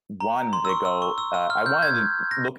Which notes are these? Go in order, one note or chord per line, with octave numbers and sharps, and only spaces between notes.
A#5
C6
E6
C#6
E6
C#6
E6
E6
F6
G6
G#6
A#6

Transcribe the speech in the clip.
wanted to go. Uh, I wanted to look.